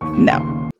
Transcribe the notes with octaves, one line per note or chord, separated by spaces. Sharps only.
D#2 C#6
C#3 C6